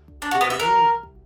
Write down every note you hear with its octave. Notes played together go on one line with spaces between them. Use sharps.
D4
F#4
B3
E5
A#4